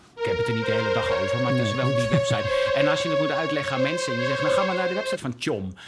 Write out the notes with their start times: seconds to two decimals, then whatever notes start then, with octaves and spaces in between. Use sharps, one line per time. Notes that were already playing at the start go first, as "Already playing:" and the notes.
0.16 A#4
0.60 C5
1.05 C#5
1.94 C#5
2.38 C5
2.83 C#5
3.26 C#5
3.72 C5
4.16 C#5
4.61 C5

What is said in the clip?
ik heb het er niet de hele dag over, maar het is wel die website. En als je het moet uitleggen aan mensen en je zegt, nou ga maar naar de website van Tjom.